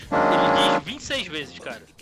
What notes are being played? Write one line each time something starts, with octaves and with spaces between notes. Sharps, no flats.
D#3 F#3 G#3 A#3 C#4 D4